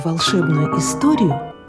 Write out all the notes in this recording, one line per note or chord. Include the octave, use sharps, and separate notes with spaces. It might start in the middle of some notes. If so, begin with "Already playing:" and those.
D#6
C3 F6
C3 F6
D#3 C#6
D#6
C2 C#6
D#3 C#6
C2 C6
D#3 A#5
F5